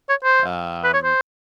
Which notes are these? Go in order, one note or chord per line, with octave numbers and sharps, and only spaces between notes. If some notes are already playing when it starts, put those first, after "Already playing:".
C#5
C5
B4
C#5
C5